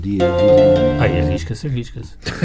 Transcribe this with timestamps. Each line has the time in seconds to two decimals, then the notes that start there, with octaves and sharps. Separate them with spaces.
0.20 F3 F5
0.38 F5
0.48 D3
0.57 E5
0.76 A#3 C5
1.03 D3